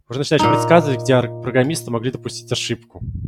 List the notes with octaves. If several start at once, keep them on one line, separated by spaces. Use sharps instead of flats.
A#2 D#4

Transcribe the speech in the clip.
Уже начинаешь предсказывать, где программисты могли допустить ошибку.